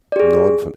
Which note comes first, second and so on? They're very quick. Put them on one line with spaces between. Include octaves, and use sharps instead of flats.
D5 G4 G#4